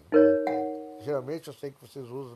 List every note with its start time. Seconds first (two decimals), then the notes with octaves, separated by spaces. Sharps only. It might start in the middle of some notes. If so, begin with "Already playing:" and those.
0.12 D#4 A#4 C#5
0.47 F#5